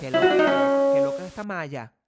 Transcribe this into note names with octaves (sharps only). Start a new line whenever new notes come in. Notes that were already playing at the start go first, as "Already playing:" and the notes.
E4
F#4
D4
D#4
C#4